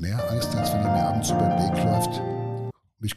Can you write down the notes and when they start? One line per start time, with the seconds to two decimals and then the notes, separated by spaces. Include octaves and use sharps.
0.19 F2 D5
0.41 D3 F3 A#3 D#4
0.57 F5
0.62 F2 D#5
0.74 F5
0.85 D3 F3 A#3 D#4 F5
0.96 G5
1.07 F2
1.29 D3 F3 A#3 D#4 F5
1.51 F2 G5
1.72 D3 F3 A#3 D#4 F5
1.93 A#2 A5
2.16 G3 C4 G4
2.38 A#2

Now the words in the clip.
mehr Angst, als wenn er mir abends über den Weg läuft, mich